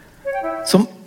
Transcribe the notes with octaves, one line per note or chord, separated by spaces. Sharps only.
C#5
G5
E4